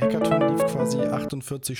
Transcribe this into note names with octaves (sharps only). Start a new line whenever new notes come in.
A3 C#5
E3 D5
E5
E3 D5
E3 C#5
A3 B4
D4